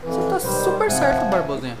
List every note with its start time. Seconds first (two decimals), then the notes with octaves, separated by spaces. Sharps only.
0.02 F2 E3 B4
0.43 B1 D#3 G3 C5
0.88 G#2 C3 F3 E5 F#5 G#5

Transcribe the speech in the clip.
Você tá super certo, Barbosinha.